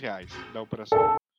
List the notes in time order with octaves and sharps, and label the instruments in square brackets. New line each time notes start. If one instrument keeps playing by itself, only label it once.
[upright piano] A4